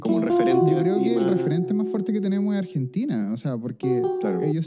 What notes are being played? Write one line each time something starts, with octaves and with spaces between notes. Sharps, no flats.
E4
F4
F#4
F#4
G4
G#4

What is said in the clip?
como que un referente. Yo creo que el referente más fuerte que tenemos es Argentina, o sea, porque Claro. ellos